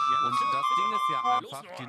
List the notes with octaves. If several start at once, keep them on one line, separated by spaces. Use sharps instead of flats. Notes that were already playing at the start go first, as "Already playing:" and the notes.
Already playing: D6 E6
C#6 D#6
C6 D6
C6 D6
B3 C6 D6